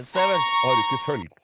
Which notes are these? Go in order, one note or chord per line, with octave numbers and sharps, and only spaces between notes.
A#5 C#6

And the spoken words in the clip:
et sted, vel? Har du ikke fulgt